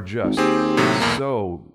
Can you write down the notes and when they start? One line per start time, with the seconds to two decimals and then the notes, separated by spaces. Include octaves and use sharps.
0.23 G#1
0.37 D#2 C4 G4 G#4
0.77 A2 C3 F#3
1.00 B1 E2 A#3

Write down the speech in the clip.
just so